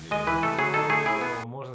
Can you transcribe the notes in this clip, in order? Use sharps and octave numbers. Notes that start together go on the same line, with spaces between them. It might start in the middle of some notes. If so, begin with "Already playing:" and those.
G#3 D#5
E3 B4
A3 A4
F#3 G#4
D#4 A4
A3 G#4
E4 G#4
B3